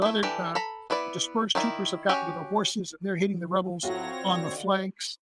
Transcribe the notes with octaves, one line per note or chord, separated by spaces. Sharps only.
A3 E4
E3 D4 G4 A4
A4 A#5 B5
B3 E4 B4 D5
D#3 D#4 E4 D5
C#4 F#4 G4
A2 F#3 C4 F4 F#4 A4 C#5 A#6
D3 D#3 D5